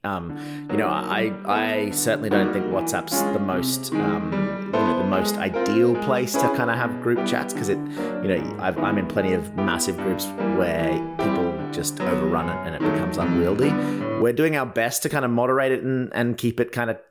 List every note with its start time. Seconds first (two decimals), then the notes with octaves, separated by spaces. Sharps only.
0.29 D3
0.69 F#3 A#3 D#4
1.11 G3
1.50 B3 E4 A4
1.91 D3
2.31 G3 A#3 D#4 F#4
2.71 E3
3.12 G#3 C#4 F4
3.52 C3
3.92 D#3 G#3
4.32 G3
4.73 B3 E4 A4 C5
5.13 G#3
5.54 C4 F4 A#4
5.95 G#3
6.34 C#4 E4 G#4 B4
6.74 B2
7.16 G3 B3 E4 G4
7.55 D3
7.96 F#3 A#3 D4
8.37 G#2
8.76 D#3 G#3 B3 E4
9.17 G#3
9.58 B3 E4 G4
9.98 G2
10.38 E3 G3 A#3
10.79 E3
11.19 G3 C4 E4 G4
11.59 D3
12.00 F#3 B3
12.39 F#2
12.80 D#3 F#3 A3
13.21 F2
13.61 D3 G3 B3
14.01 A2